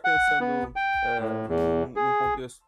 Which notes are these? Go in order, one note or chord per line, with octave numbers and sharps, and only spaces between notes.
F#5
B3
G5
A2
E2
G#4